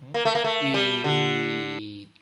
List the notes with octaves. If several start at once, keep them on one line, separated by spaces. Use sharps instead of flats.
A#3
A3
A#3
A3
G3
D3